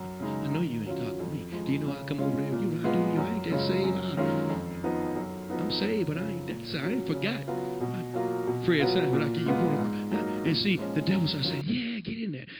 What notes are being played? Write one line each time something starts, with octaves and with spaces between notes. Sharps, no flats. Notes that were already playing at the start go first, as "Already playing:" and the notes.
Already playing: F#2
C#3 G#3 D#4
D#3
F#3 C#4 F4
F2
F3 G#3
C#3
G#3 C#4 F4
A#2
G#3 B3 F4
F#2
C#3 G#3 C#4 F4
F#2
D#3 G#3 C#4 F4
F2
F3 B3 D#4
F#2
F3 B3 D#4
F#2
C#3 F3
A#2
F#3 C#4
C#3
F#3 B3 F4
B2
F#3 A#3 F4
B2
F#3 B3 F4
A#2
G#3 B3 F4
G#2
F#3 A#3 D#4
A#2
F3 G#3 C#4
F#2
D#3 F#3 C#4 F4